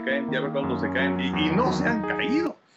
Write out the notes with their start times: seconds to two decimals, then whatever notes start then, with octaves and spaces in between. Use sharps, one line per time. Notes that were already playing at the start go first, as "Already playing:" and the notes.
Already playing: A#3 E4
0.11 A#3
0.28 D#3
0.46 A#3
0.63 F#2
0.81 C#4
0.99 F#3
1.16 F#3
1.33 E2
1.50 D#3
1.68 F#3
1.86 D#4
2.04 G#4
2.21 G#4